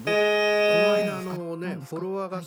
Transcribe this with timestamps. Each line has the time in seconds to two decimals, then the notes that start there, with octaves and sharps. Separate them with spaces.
0.07 G#3